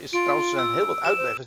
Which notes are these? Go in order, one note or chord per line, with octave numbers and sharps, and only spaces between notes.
F4 D7
E6
G4 E7
C5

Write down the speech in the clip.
Is, trouwens, er zijn heel wat uitleggers